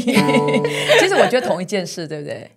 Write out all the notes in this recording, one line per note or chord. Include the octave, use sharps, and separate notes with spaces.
D3 B4 F#5 A5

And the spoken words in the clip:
其实我觉得同一件事，对不对？